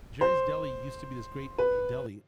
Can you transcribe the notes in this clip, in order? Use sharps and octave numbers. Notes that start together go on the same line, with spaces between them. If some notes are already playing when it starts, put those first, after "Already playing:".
C5
B4